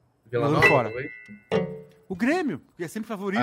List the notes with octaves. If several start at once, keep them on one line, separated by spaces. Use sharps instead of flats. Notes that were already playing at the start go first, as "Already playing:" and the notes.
G#4 B5 B6 C7 E7
F2 D3 F#3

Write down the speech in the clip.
Vila Nova, fora. talvez? O Grêmio, que é sempre favorito.